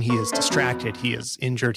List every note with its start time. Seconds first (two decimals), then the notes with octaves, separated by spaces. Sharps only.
0.09 A#3 B4 C#6
0.32 C#4 D4 A4 C5 E5
0.50 F2 B2 E3 F#3